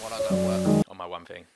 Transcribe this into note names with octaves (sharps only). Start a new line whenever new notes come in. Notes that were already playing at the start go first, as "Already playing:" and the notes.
C#5
F#2 D5
D#3 G#3